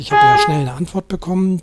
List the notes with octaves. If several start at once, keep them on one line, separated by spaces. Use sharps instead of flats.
G#4